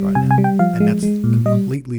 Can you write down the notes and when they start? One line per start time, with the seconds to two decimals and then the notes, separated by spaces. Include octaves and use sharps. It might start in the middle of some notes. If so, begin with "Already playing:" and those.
Already playing: G3
0.15 C3 G#5
0.31 G#5
0.38 G3
0.44 G5
0.59 F3 F5
0.80 G#3
1.03 G#3
1.24 A#2
1.46 G3 D#5